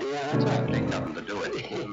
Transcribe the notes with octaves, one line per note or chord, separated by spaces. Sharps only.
B2 D3 F#3 A3 B3 C#4
F1 G#2 D#3 C4